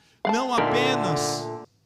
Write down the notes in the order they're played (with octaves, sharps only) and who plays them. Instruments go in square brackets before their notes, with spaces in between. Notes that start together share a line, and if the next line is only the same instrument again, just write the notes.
[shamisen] F5 F#5 A5
[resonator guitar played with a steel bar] A#2 A3 [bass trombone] D3 [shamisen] D#4 A#4